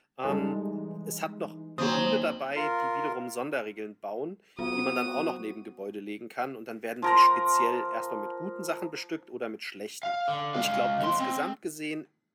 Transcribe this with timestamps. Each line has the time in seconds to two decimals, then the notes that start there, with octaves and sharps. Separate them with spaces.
0.25 E3 G3 G#3 D#4 G#4 A4
1.78 D#2 F#3 C4 G#5 B5 D#6
2.56 F4 A#4
4.59 F#3 B3 C4 F4 F#4 D#6
7.02 F3 A#4 A#5
10.03 F5
10.27 D3
10.54 G#3 F5
11.00 D#2 C6
11.20 C4